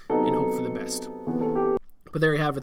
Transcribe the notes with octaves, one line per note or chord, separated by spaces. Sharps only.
C3 F#3 B3 D#4 A4
E2 C3 E3 B3
A4
G4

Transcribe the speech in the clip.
and hope for the best. But there you have it.